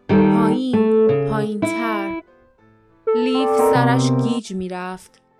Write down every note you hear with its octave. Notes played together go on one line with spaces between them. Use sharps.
D#3 G3 A4
A3
C#3
E4
A4
C4 D5
B2 C4 A#4
C3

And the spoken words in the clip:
پایین، پایین تر، لیف سرش گیج می‌رفت.